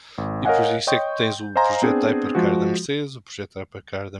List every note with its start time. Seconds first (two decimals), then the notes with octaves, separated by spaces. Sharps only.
0.18 G#1
0.45 A#4 C#5 D#5 F5 F#5 G#5
0.87 C#5 D#5 G5 C6 C#6 G6
1.56 C5 D#5 F5 G#5 A#5 C6
1.82 B3 C4 D4 G#4
2.35 F3 G#3 F#4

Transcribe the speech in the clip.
E por isso é que tens o projeto Hypercar da Mercedes, o projeto Hypercar da,